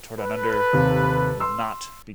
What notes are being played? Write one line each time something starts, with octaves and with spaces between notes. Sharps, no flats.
A4 B4
D#2 C3
C6 E6